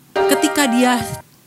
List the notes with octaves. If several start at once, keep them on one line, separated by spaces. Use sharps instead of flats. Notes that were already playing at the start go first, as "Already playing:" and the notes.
G4 D#5 F5 A#5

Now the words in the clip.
ketika dia